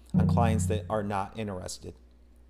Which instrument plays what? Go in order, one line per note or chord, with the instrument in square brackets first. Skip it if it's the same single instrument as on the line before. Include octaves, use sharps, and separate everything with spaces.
[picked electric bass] F#2 D#3 F#3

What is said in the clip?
on clients that are not interested.